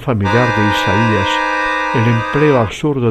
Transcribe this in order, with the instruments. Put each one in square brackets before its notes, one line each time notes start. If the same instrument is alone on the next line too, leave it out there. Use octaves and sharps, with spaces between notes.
[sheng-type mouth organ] D#4 B4 C5 G#5 A#5 D6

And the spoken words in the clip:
familiar de Isaías, el empleo absurdo